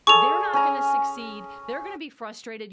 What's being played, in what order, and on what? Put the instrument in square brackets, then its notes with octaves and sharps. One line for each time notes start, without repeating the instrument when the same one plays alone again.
[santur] G#4 A4 D5 [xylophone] C#6 F7
[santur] C#4 G#5 A#5